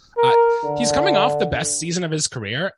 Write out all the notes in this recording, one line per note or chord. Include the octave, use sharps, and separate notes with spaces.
A#4
D3